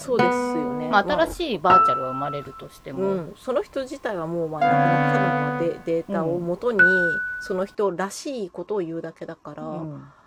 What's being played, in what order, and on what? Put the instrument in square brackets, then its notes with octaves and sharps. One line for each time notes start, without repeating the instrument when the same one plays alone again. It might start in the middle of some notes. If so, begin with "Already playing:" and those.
[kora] B3
[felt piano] E6
[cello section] D3 C4 C#5 [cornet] B3 [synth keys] F5
[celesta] F#6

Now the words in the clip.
そうですよね。まあ、新いしいバーチャルは生まれるとしても、うん、その人自体はもうまあ亡くなってただのまあデデータをもとに、その人らしいことを言うだけだから、うん。